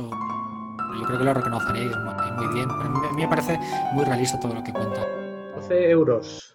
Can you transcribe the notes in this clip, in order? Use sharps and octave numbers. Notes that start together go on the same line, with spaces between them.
A2 C#6
C6
C#6
A2
E6
F#3 D#6
E6
F6
F#3
E6
F6
G3 E6
F6
G2
E6
D6
D3 D#6
D6
D3
C6
B3 A5
G#5
F#3
G5
F#5
B2 G5
B2
G3 C#5
C5
C#5
G3
G2
D#3